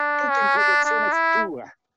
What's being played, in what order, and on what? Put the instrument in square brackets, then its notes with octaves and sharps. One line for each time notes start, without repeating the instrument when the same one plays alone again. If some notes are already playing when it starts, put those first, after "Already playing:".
Already playing: [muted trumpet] D4
C#4
D4
D4
E4